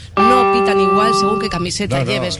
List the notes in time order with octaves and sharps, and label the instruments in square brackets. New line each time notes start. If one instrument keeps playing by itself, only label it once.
[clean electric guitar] G3 G4 [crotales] D6